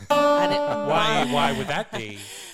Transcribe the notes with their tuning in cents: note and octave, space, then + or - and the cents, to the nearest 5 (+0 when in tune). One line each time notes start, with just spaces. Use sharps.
D4 -15